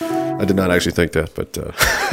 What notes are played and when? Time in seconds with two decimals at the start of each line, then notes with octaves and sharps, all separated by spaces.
0.01 E4
0.10 C#3 F#4
0.57 B3